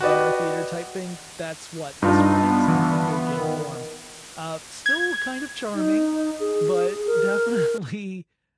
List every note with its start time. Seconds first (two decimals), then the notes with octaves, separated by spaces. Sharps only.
0.01 F#4 G4 B4 D5 D#5
2.02 G2 D4 D#4 F4
2.43 B3
2.68 E3
3.31 D#3
4.86 G#6
5.74 D#4
6.40 G#4
7.07 A#4